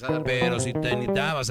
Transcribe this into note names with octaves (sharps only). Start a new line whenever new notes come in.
D#3 B4
C3
F3 B3
C3
D#3
B2 G#3
G3